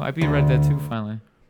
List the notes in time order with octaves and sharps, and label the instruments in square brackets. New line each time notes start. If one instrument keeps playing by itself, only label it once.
[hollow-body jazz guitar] D2